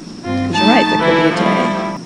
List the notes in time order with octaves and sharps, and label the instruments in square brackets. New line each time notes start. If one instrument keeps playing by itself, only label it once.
[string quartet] G2 C4 F4
F#3 A3 D#4 A5 A6
D3 E3 E4
F3 G3 A3 E4